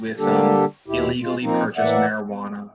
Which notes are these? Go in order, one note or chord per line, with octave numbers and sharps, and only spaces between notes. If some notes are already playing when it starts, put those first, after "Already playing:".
D3 G3 A#3 D4 G4 A4
D#2 B2 E4 G4
G#3 F4
F3 A#3 C4 D#4
A2 E3 A#3 D5 E5 F#5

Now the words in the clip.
with um, illegally purchased marijuana